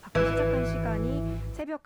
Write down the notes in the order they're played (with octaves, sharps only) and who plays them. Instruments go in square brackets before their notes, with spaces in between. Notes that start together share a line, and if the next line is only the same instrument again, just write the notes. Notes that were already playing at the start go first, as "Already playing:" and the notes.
[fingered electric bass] G#1 [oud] E3